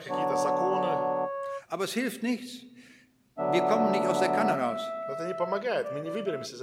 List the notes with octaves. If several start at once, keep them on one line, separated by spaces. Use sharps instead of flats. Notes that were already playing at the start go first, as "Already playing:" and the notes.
D3 F#3 B3 D4 C#5
D3 F#3 B3 D4 E5
D5
D5
E5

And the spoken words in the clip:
какие-то законы, Aber es hilft nichts. Wir kommen nicht aus der Kanne raus. но это не помогает, мы не выберемся из